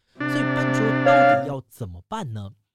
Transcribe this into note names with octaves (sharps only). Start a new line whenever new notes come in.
C3 D4
C#5 F5